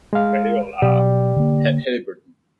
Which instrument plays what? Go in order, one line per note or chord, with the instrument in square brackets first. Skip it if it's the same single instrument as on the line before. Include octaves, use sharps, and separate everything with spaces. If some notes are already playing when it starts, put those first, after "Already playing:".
[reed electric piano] G#3 F5
[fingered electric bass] B2 F#3 [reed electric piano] G4 D5 G5
[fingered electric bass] D3 A#3